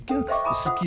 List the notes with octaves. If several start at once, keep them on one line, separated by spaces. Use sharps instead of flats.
A4 G5
C5 D#5 E5 G5 C#6 D6
E5 G#5 A#5 B5 D6 D#6
F4 C5 F#5 D#6